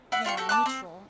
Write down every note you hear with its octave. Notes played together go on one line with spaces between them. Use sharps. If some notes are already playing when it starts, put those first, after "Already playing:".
E4 F#5
D4 F4 G5 C#6
F#4 G4 A4
A5 D6 F#6
C4